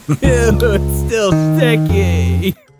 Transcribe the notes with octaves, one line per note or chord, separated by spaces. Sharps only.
C#2
D#3
F2